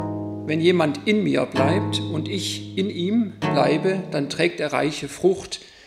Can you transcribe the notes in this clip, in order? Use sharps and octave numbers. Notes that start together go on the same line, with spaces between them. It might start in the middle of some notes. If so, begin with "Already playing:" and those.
Already playing: G#2 E3 G#3 D#4 F#4
G#2 E3 A3
D#3 F#3 A3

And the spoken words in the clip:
Wenn jemand in mir bleibt und ich in ihm bleibe, dann trägt er reiche Frucht.